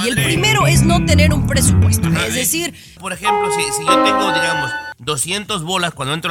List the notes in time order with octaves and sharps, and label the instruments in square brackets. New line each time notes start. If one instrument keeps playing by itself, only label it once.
[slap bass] C3
C3
C#3
C2
E3
F2
D#1
D#2
F#2
A3
E3
[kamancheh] G#4 [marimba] G#5 A#5 D#6
[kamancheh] C4 D#4 [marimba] C#5 C6 E6
[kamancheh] A5 F#6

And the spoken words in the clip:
Y el primero es no tener un presupuesto. Ajá, es eh, decir, por ejemplo, si, si yo tengo, digamos, 200 bolas cuando entro